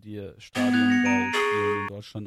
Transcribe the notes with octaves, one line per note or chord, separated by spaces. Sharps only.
B3 G#6 F#7
F#6 G#6 F7
A#6 C#7
A#5 D7 D#7
G#4 C#6 A6 C7